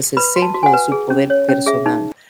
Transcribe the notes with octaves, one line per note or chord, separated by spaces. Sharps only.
B4 B5
F#4
A5
F#4
G#5
F#5
B4
G#4
C#4
C#5
C#4
G#4 E5
D#4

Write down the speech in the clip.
es el centro de su poder personal,